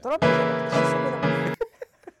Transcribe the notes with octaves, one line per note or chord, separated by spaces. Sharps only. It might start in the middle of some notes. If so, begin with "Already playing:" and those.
C#3 E3 A#3 E4 B4
C#3 E3 A#3 E4 B4
C#3 E3 A#3